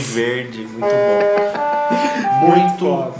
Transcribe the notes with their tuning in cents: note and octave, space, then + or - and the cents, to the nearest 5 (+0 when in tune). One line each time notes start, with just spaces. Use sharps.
G#3 -25
D4 +0
G4 +20